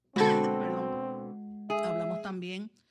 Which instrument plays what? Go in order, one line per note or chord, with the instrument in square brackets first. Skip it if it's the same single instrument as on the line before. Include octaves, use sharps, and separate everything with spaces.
[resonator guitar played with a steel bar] B2 D3 [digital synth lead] G#3 [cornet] C4 [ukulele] F#4 A4
[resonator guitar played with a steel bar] G#4 [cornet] E5